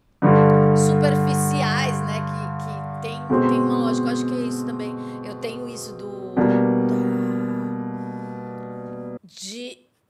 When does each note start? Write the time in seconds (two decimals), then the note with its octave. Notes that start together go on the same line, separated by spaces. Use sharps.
0.22 G2 D3 G3
3.30 B2 G#3 C4
6.37 B2 G3 A#3 D4